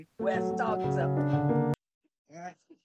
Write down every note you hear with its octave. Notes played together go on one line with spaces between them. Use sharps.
A3
F#3
F#3
F#3
C#3
C#3
D4
D3
A#3